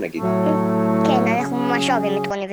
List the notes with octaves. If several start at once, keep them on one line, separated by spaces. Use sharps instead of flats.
A2 F#3 A3
C#3 F#3 C#4 G#4